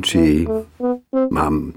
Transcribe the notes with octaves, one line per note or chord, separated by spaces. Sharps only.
E3
A3
B3
C4